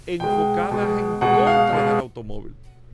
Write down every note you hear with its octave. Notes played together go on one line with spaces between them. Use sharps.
B2 G#3 G5
B2 G#3
B2 G#3 F#5
F5
B2 G#3